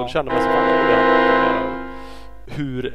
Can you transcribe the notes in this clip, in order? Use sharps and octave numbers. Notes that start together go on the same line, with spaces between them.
E3 C4 E4 F4 A#4 B4